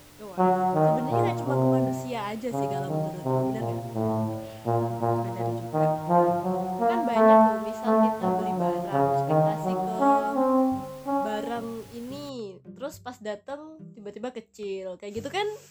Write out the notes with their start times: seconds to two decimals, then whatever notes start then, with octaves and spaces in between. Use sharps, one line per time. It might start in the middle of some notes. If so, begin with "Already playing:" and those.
0.39 F#3
0.75 D#3
1.11 A#2
1.46 C3
2.53 C#3
2.88 D#3
3.24 C3
3.59 A#2
3.95 A2
4.66 A#2
5.01 A#2
5.38 A#2
5.73 D#3
6.09 F3
6.44 F#3
6.80 A#3
7.15 A3
7.86 A3
8.22 F#3
8.58 F3
8.93 C#3
9.29 D#3
9.64 F#3
10.00 C#4
10.35 C4
11.07 C#4